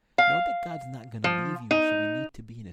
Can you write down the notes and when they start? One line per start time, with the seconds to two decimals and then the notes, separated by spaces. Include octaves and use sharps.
0.18 F5
1.24 F3
1.71 D#4